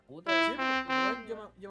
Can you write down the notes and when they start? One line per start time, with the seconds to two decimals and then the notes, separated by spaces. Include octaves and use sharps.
0.27 E4
0.58 C4
0.89 C4